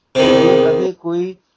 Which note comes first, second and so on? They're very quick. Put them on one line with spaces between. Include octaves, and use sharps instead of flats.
C3 D#3 E2